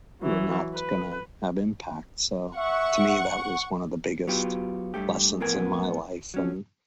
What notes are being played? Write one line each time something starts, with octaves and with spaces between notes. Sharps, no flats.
E3 F#3
B4
E5 F#5 C#6
F#3 B3 F4 G4
G2 A3 G4
F2 A2 B3 A#4 G#5
F#3 C#4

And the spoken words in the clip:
you're not going to have impact. So to me, that was one of the biggest lessons in my life. And